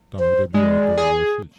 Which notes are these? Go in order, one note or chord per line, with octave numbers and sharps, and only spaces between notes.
C5
G#3 D5
G#4